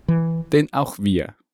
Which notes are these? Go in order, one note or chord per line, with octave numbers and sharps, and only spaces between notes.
E3